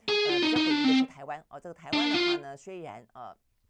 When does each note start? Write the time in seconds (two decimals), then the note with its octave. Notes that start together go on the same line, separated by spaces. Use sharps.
0.09 G#4
0.29 F4
0.43 D#4
0.56 D#4
0.70 D4
0.84 C4
1.93 D4
2.14 F4